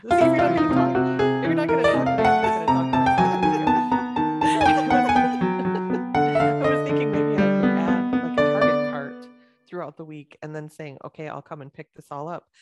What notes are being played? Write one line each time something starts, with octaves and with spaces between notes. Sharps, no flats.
F4
C3 E4
F4
E3
D#4
C3
F4
C3 F#4
C3 G#4
E3
E3 A#4
D5
D#5
C3
F5
A3
F#5
A3 A5
C3 A#5
C3 A5
G5
F#3 G#5
D#3 G#5
B3 A5
B3 A#5
D#3 A5
D#3 A5
G#5
D#3 G5
B3 F#5
G#5
B3 G5
F#3
F#3
B3
D3 F#5
E5
D3 F5
D3 D#5
D3
D3
G3
B3
B3
B3
D3 D5
B3 D5